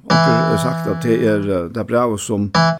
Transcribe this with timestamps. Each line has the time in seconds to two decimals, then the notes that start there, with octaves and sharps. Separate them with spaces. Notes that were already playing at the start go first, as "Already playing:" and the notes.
0.10 E3 E4
2.55 E3 E4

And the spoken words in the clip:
Onker har sagt at det er det brauet som